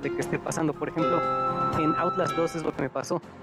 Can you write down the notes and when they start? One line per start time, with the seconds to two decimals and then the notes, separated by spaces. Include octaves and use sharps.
0.03 F4
0.98 C3 G#4 E6
2.29 C#5 G5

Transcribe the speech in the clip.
de que esté pasando. Por ejemplo, en Outlast 2 es lo que me pasó.